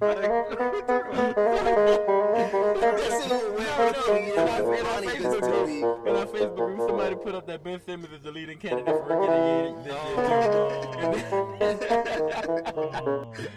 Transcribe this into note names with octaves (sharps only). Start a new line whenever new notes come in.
G#3
G#3
A#3
B3
B3
B3
G#3
A#3
A#3
G#3
G3
G#3
A#3
G3
G#3
A#3
G#3
A#3
B3
A#3
G#3
E3
G#2
A#2
B2
B2
A#2
A#2
G#2
A#2
G#2
A#2
A#2
A#2
G#2
B2
E3
D#3
E3
G3
E3
B3
A#3
G#3
E3
G3
G#3
A#3
D#3
E3
D#3
C#3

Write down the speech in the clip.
Like what are you talking about? This is what win No, rookie no. the year In our, when in our Facebook to group, league. in our Facebook group, somebody put up that Ben Simmons is the leading candidate for Rookie of the Year this Oh, year too. And then- Oh.